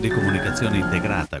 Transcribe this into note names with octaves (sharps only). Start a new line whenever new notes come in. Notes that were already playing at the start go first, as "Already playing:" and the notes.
Already playing: F#3
C#3 A6
C#4 G#6
B3 F6
F3
D4 F6
F3